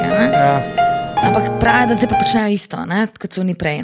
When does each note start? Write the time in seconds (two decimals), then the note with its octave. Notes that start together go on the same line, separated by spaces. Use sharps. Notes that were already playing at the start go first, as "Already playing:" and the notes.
Already playing: C3 F3 G#3 F5
0.10 D#5
0.33 F5
0.78 F5
1.17 G#5
1.23 A#2 G#3 G5
1.68 G#5
2.13 G5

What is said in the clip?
Ne, Ja. ampak pravijo, da zdaj pa počnejo isto, ne, kot so oni prej.